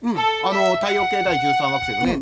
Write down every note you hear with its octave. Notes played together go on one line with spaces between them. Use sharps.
A4
E5
F#5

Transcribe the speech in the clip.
うん。あの太陽系第13惑星のね、うん。